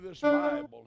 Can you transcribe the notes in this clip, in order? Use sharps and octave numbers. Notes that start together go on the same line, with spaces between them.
D4
D4